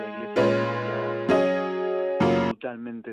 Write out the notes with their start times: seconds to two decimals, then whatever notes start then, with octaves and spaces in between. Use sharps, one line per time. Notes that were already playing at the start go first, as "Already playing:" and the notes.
Already playing: G#3 G#4
0.36 A#2 G#3 C#4 F4 B4
1.29 F#3 C#4 G#4 D#5
2.20 F#2 C#3 F#3 A#3 F4